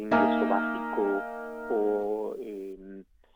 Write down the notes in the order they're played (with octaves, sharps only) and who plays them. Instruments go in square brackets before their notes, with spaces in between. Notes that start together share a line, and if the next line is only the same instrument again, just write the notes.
[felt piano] A#3 D#4 E5 G#5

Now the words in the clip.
ingreso básico o em,